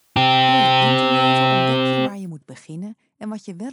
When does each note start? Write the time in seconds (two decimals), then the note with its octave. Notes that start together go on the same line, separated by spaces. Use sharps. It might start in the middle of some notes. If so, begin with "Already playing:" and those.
0.16 C4 G4